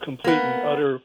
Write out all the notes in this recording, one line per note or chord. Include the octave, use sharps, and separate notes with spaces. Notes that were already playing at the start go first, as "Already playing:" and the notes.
A#3 B3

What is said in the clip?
complete and utter